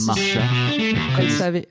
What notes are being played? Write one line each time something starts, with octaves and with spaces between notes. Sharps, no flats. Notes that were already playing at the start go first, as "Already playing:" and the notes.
G3
B2
B2
D4
A3
D#2
C3
D3